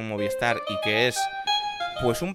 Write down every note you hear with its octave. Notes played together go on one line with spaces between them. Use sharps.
C5
D5
D#5
G#5
G5
G#5
F5
D#5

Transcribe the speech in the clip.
en Movistar y que es pues un